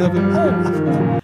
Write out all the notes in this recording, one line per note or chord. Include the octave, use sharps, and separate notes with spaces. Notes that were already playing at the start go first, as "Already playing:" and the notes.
Already playing: G2 F3
G3
F3
D#3
C#3
A#2